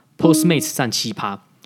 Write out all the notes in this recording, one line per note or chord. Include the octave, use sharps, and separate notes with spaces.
D#4